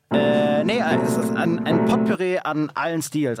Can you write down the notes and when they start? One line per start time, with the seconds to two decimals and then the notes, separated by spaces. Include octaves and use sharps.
0.11 C2 A#2 F#3 A3 C4
0.90 C2 A#2 F#3 A3 C4
1.70 C2 A#2 F#3 A3 C4